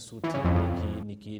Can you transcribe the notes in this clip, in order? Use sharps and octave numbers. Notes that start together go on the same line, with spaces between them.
E3
C#3
F2
F2